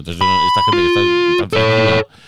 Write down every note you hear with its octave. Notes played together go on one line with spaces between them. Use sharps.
B5
F4
A4 C#5